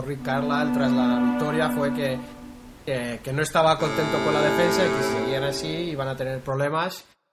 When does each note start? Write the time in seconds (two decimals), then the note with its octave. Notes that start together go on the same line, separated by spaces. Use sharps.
0.19 B3 D4
3.79 A2 C3 C#4 G4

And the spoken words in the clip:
Rick Carlisle tras la victoria fue que, que, no estaba contento con la defensa y que si seguían así iban a tener problemas